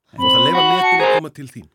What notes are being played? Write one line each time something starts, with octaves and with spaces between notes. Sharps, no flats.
C4 B5
F#4
F#5
A5 C#7
G#4 A#4 C5 A#5